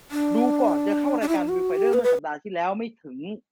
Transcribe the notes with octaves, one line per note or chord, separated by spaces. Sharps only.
D4
D4
E4
D4
F#4
G4
B4
B4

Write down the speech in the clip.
ดูก่อนจะเข้ารายการ Viewfinder เมื่อสัปดาห์ที่แล้วไม่ถึง